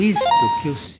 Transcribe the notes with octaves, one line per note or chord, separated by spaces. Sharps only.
G#5
C5
F5
A#5